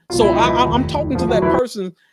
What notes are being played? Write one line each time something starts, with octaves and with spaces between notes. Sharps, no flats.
C#2 B2 F#3 F4
E4
D#4
E3 E4
F1 D#2 D#3 G3
D2 C#3 E3 F3 F4
F#3 F#4
E3 E4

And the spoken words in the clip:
so I, i'm talking to that person